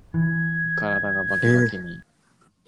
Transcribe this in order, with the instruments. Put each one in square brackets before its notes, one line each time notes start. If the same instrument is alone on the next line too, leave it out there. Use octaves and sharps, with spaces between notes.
[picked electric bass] E3 [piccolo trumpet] G#6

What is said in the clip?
体がバキバキに。